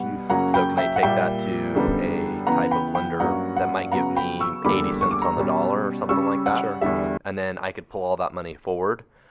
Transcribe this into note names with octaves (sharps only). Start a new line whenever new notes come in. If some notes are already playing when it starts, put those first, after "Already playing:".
Already playing: B2 G3 B3 F#5
F#2 C#3 F#3 A#3 C#4 F#5 A#5
G5 B5
E5 G5
F#5
A#2 G3 A#3 E5 G5
F#2 D3 G3 B3
C#3 E3 B3 F#5 A#5
G5 B5
G5 B5
G2 F#3 A#3 C#4 F#5 A#5
F#5
C#3 F#3 B3 F#5 A#5
G5 B5
C#6 E6
E2 D3 G3 A#3 B5 D6
C#6
D6
A#5 C#6
B2 G3 C#4
C#3 G3 C#4 C#6 E6
F#5
E2 D3 G3 E5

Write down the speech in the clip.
Hmm. So can I take that to a type of lender that might give me eighty cents on the dollar or something like that? Sure, sure. And then I could pull all that money forward.